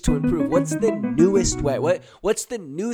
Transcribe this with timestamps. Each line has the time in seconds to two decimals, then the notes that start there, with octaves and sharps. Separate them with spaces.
0.07 D#3 B3 B4
0.24 B3 B4
0.32 D#4
0.40 C#4 C#5
0.52 B4
0.56 D#3 C#4 C#5
0.71 D#4 D#5
0.80 G#3
0.88 E4 E5
1.03 A#3 B3 B4
1.19 A#3 A#4
1.28 D#4
1.35 A#3 A#4
1.51 B2 F#4